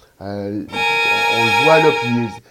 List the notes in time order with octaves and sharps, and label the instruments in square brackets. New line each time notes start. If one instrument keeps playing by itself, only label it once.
[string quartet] A#4 G#5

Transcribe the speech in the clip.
euh, on, le voit là, puis